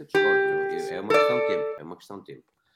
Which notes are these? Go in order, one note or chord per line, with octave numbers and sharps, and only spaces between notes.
G4
A4 D5